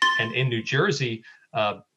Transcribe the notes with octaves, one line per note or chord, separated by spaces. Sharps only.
C6 A6 G7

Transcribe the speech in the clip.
And in New Jersey, uh,